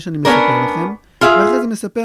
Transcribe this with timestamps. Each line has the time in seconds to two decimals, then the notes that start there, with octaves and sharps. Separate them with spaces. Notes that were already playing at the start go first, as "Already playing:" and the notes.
0.25 B3 C#4 D4 A#4
1.21 F4 G#4 E5 F5